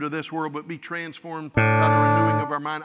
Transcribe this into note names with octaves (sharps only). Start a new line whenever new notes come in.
A2 D4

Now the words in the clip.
to this world, but be transformed by the renewing of our mind.